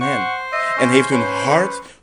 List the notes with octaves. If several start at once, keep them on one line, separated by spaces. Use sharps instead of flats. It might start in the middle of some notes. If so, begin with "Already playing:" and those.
C5 F#5 C#6
D#5 E5
C#4
C#4 B4